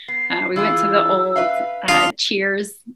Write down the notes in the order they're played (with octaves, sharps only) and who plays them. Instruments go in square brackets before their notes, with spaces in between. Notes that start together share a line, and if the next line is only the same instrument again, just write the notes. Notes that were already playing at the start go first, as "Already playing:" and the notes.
[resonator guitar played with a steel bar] B3 [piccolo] C7
[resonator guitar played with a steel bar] E3 F4 G#4 [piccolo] E6
[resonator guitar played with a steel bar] B4 E5 F5
[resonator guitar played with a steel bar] D4 G4 [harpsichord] F4 [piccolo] D#6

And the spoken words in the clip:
Uh, we went to the old uh, Cheers